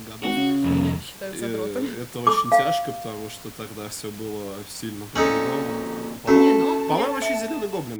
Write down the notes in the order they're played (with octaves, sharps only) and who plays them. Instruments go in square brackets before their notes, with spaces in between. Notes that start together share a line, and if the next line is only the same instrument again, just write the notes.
[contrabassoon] G#1 [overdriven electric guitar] F#4
[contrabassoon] C#3
[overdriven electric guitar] C2 F2
[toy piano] D6
F5
[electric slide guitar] A#2 C4 [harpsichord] C#4 D#4 A4 [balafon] G#5
[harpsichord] A3 [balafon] C#4 F#4 [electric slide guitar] A5
[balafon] E5